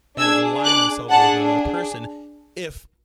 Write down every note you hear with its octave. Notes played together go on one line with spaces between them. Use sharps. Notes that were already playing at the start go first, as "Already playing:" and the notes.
D4 G#4 E6 G#6
D6 F#6
D4 G#4 F#5 A5